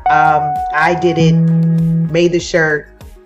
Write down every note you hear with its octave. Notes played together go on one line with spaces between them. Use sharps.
F#5
E3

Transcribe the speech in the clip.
Um, I did it, made the shirt,